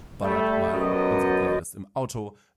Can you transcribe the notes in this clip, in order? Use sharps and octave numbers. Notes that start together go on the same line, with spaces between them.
G3 A3
F#2 B2 F#3 D#5